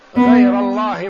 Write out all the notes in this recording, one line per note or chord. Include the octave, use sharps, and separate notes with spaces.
B3